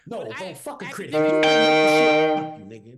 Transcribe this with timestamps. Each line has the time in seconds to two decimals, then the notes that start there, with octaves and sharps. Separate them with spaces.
1.14 D#3
1.44 G5